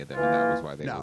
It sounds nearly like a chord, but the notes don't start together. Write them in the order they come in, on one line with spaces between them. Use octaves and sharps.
F4 E3 A#3